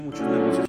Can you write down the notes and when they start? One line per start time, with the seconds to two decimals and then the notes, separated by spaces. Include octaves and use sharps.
0.12 D3 F#3 A3 C#4 E4
0.25 F4
0.40 E4